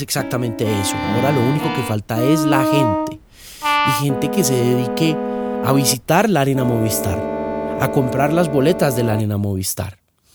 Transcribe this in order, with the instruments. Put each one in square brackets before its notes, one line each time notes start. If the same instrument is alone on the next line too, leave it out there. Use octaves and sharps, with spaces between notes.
[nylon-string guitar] C#4 D#4 E4
[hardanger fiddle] C4 D4
[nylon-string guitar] G#2 E3
[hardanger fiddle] A#3 B3
[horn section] D#4
[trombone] D4
[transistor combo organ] G#3 B3
[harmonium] D#2 A3 D4